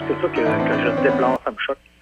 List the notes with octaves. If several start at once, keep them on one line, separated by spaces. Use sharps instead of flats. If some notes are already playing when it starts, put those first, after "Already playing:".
Already playing: F#2 D3 D4 E4
D#4
A2 E3 D4 E4
C4 D4
D4
C#4
C4
B3 C#4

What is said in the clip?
C'est ça que, que je déplore, ça me choque.